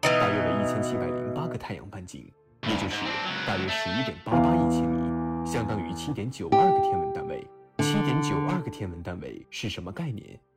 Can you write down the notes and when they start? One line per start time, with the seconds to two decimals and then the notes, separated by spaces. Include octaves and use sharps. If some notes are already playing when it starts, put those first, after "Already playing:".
0.03 B2 E3 D#4
2.64 D2 G2
2.91 G#2
3.05 C4 D4
3.25 C#2 F#3
3.68 A3
4.31 E2 E3 F5
6.52 G4
7.79 D3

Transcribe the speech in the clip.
大约为一千七百零八个太阳半径，也就是大约十一点八八亿千米，相当于七点九二个天文单位。七点九二个天文单位是什么概念？